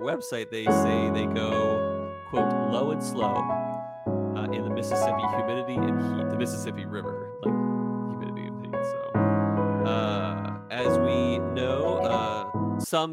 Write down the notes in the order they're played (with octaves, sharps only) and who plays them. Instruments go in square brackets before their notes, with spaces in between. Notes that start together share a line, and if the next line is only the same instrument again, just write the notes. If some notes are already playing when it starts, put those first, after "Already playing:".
Already playing: [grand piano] B4
F#2 E3 G#3 C#4 C#5 F#5
C#5
B2 G#3 C#4 C#5 F#5
F#5 B5
G#5 C#6
E5 G#5
G#2 F#3 C#4
B4
C#5
C#5 F#5
E5 G#5
G#5 C#6
F#5 B5
C#5 F#5
G#2 E3 B3
C#5
B4
B2 G#3 B3
C#5
G#2 E3 C#4
B4
B4
B4
F#2 E3 B3 C#5
C#5
B4 E5
C#5 F#5
F#5 B5
G#2 E3 B3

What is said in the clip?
website, they say they go quote low and slow uh, in the Mississippi humidity and heat, the Mississippi River, like humidity and heat. So, uh, as we know, uh, some